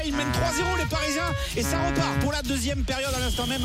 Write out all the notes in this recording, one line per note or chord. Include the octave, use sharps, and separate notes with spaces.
B2
A#4
C#5
C#3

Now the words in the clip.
Ils mènent 3-0 les Parisiens et ça repart pour la deuxième période à l'instant même